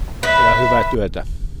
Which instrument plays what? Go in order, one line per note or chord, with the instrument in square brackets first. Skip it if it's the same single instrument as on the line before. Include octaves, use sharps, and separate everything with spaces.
[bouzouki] B4 [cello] E5 [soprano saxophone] B5